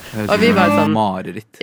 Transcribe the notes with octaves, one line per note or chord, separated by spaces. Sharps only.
F#2
D4 G#5 A5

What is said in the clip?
Det høres Og vi ut som sånn mareritt.